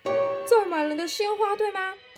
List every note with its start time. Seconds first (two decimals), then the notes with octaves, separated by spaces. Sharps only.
0.06 G4 C#5